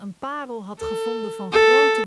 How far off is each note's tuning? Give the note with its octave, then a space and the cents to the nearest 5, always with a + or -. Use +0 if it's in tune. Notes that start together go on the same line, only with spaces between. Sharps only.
A4 +30
A4 +0